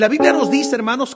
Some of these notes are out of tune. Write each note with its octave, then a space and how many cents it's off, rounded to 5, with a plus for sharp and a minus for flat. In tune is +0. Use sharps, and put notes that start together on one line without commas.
C#4 +0 G#4 +45 G5 +45